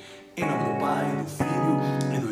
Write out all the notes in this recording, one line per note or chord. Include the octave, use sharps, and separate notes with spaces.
G#3 C#4 F#4
C#3 F#3 B3 D#4 G#4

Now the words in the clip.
Em nome do Pai, do Filho e do